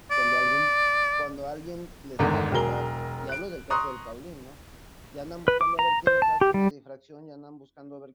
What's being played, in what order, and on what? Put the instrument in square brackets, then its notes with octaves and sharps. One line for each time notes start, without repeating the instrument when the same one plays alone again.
[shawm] D5
[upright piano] G1 E2 G#2 D3 D#3
E1 F#3 G#4 A#4 G7
F#6 D7
A#5 C6 C#6 D#6 F#6
[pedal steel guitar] B4
D6
A#5
C5
A5
G4
G3